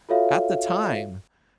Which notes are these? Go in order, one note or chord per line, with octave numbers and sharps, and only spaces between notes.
F4 F#4 A4 C#5 E5 F5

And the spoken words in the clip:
at the time,